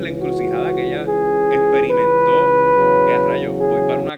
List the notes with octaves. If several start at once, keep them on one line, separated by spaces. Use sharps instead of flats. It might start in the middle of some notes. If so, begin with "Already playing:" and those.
Already playing: C#2 C#3 E3
F#4
G#4
B4
E2 C#3 F#3
G#4